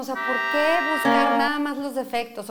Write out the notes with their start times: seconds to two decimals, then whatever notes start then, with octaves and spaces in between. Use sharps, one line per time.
0.16 G4 E5 A#5
1.05 A#3 C#4 D5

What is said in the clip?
O sea, ¿por qué buscar nada más los defectos?